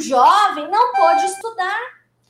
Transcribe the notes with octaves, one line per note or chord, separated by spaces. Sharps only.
G5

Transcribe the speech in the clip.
jovem, não pôde estudar